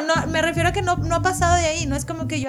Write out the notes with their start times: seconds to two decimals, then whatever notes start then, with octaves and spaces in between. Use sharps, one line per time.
0.15 F#1 F#2 D3 C4
0.56 A1 G2 D3
0.97 A1 G2 D3 D4
1.38 F#1 E2 D3
1.80 C2 B2
2.21 A2 C4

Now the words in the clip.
no, me refiero a que no, no ha pasado de ahí. No es como que yo